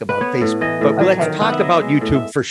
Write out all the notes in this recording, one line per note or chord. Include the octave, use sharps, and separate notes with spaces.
B4
B3 C#5
A2
E3 D#5
A2
F#3
D#3
B3 F#5
E5
F#3 D#5
E5
G#3
A2
E5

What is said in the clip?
about Facebook, but okay. let's talk about YouTube for